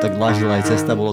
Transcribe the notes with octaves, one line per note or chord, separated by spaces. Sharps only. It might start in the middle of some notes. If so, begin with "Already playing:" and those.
Already playing: D#4
G#2
D#3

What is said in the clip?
tak dlažila aj cesta, bolo